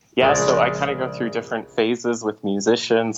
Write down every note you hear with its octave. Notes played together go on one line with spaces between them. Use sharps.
A#1 C#3 G#3 D5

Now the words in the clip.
Yeah, so I kind of go through different phases with musicians.